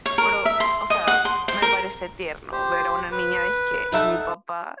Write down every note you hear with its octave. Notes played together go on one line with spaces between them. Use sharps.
C#5
A#4
E5
C6
D#5
F#5
C6
C5
A#4
G4 C5
B4
D#4 A4 E5 F#5